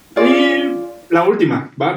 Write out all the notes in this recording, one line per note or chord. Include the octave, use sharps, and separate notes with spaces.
F4 G#4 D5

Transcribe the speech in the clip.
Y la última, ¿va?